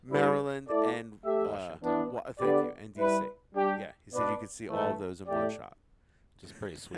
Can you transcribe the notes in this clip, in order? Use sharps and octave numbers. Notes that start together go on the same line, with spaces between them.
G2 G3 E4 G4 B4
A3 E4 A4 D5
A3 G4 E5
E3 B3 D4
D3 B3 G4 B4 D5
G3 E4 B4
G3 D4 G4
B2 B3 D4 B4 D5
A2 E3 A3
A2 A3 G4 D5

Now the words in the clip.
Maryland, and uh, Washington. Wa- thank you, and DC. Yeah, he said you could see all of those in one shot. Which is pretty sweet.